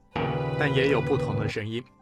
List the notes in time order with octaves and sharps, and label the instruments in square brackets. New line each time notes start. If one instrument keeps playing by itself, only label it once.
[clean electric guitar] D#2 A#2 C#3 [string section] B4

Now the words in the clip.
但也有不同的声音，